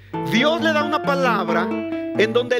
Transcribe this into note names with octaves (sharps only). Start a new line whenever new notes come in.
E3 A4
A#3
A2
F4
F3
A3
A3 A#4
E4
E4
A#2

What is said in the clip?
Dios le da una palabra en donde